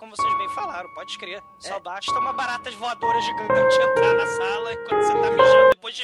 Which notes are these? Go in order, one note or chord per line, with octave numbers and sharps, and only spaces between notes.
C#6
C#6
A#5
C5
A#4
G#4
A#4
C5